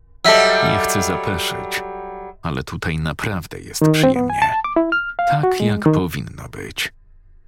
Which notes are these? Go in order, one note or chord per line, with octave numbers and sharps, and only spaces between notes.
F#3 G3 A4 D#5 E5 E6
D#3
C4
B3
G#5
A5
D6
E4
F6
F5
F#4
G#3
D#3